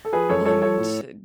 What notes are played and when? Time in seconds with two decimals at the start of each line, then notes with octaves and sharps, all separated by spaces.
0.05 A4
0.12 F3 G#4 B4
0.29 F#2 A4 C#5
0.45 F3 A4 C#5
0.62 F3 A4 C#5
0.78 A2